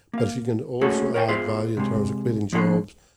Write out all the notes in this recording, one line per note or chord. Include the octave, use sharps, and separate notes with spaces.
A#3 F5
A3 A#3 C#4 F#4 G#4 A4
A#4 C#5 F5 G5 G#5
B3 F4 G#4 C5 E5 F5
C3 G#3
F3 A#3 D4 F5 C6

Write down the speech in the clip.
But if you can also add value in terms of creating jobs